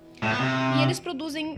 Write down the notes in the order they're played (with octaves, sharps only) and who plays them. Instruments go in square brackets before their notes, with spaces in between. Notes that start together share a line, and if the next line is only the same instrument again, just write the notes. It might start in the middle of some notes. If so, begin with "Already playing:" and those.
[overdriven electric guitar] A2
B3
C3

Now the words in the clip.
E eles produzem